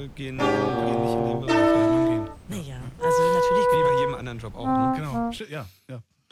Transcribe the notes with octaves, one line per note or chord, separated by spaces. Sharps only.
G#2 F#3 C#4 G4
A#2
D4 E4 A4 D#5
B4
C4
A#3